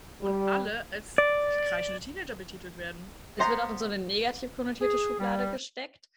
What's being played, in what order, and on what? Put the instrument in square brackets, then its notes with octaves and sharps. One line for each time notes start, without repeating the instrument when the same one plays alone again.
[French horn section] G3
[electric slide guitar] D5
[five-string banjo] B3 C5 A#5
[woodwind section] G#4
G3